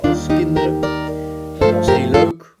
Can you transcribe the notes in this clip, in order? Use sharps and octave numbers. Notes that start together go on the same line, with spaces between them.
D#2 D#3 G3 D4 F4
D#4 G4
G4 A#4
A#4 D5
G2 F3 A3 A4 C5
G4 A#4
F4 A4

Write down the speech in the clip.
als kinderen. Dat was heel leuk.